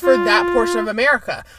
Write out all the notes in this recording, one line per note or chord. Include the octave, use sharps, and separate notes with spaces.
F4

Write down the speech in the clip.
for that portion of America.